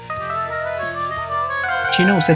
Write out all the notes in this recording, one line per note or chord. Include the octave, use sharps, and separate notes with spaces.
D#5
G4
E5
A4
A#4
B4
C#5
D5
D#5
D5
C#5
F#5
C5 F5
C5 F#5 G5
C5
F#5
B4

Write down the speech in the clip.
Chino, ¿usted